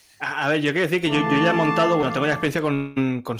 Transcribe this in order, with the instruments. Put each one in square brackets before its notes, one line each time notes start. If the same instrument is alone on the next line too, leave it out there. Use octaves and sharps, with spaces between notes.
[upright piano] C#3 E3 A3 [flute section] F#4 F5 D6 [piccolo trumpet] A5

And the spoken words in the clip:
A, ver, yo quiero decir que yo, ya he montado, bueno, tengo ya experiencia con,